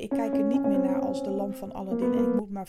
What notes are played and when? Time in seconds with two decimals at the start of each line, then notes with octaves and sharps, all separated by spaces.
0.11 C#4
0.33 C#4
0.54 C#4
0.64 C#4
0.74 C4
1.91 A#3
2.02 B3
2.17 A#3